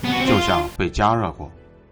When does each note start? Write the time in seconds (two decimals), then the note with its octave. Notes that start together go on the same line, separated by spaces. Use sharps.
0.05 B3
0.13 F#4
0.21 C4
0.29 F4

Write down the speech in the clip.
就像被加热过。